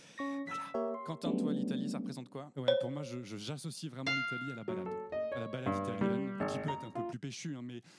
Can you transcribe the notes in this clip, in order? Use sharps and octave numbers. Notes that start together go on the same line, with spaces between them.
C#4 C#6 A#6
E6 B6
A#3 G4 A#4 C#5 E5
C6
F#3 G3 A3 B3 C#4 D4
C5 C#5
F5
F#3
A4
D#5
C#5
G2
G3
G#1
A#5
F4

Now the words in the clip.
voilà. Quentin, toi, l'Italie, ça représente quoi? Ouais, pour moi, je- je- j'associe vraiment l'Italie à la balade. À la balade italienne, qui peut être un peu plus péchue, hein, mais